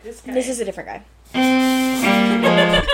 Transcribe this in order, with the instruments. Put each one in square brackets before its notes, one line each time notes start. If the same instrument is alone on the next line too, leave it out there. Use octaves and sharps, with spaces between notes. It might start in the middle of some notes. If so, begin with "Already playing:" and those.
[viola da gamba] C4
G3 A#3
F3 G#3